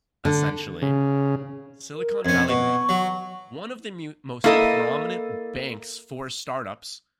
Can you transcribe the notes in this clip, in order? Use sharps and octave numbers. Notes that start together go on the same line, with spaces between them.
D3
C#3
A#4
F2 C#4 G#6
B2 C#6
F#3
A#3 E4 A4 D#5